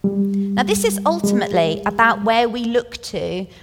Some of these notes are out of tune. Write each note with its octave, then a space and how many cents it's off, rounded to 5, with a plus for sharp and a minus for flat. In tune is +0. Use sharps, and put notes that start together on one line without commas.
G3 +20
G#3 -45